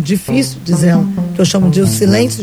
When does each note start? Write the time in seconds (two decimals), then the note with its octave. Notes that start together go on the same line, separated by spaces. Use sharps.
0.28 C3
0.73 F3
0.95 G3
1.18 F3
1.62 D3
1.84 A2
2.07 A2